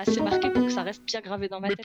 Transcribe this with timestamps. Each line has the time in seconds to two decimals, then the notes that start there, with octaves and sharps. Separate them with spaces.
0.07 A3
0.19 D#4
0.31 F#4
0.43 F#4
0.55 B3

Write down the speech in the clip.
assez marqué pour que ça reste bien gravé dans ma Mais tête.